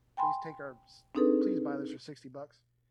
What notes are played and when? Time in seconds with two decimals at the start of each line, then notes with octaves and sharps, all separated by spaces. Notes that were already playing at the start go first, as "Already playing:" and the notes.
0.17 G5 G#5 B5 C6
1.15 C4 D4 D#4 G#4 A4 B4